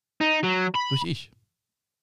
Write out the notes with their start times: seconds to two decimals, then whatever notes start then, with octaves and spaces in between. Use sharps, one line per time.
0.21 D#4
0.44 F#3
0.75 B5